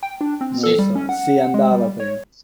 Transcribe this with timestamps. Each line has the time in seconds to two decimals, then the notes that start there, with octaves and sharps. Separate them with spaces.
0.03 G5
0.21 D4
0.41 C4
0.63 A4
0.79 G3
0.95 C#4
1.09 F#5
1.54 G#3
1.71 G3
2.00 C#5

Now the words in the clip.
Non Sì. lo so. Sì, andava prima.